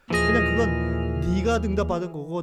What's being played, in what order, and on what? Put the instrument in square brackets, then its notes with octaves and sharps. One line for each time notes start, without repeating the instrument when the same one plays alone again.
[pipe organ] D#2 [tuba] A#2 [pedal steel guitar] E3 D#5 [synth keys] F3 G#4 F6